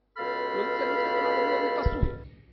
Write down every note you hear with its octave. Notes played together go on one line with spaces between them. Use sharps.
C#2 B2 A4 F5 B5 F6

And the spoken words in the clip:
W logice ludzkiej to nam w ogóle nie pasuje,